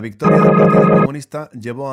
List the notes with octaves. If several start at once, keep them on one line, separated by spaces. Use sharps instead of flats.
D#3 F3 F#3 G#3 G#4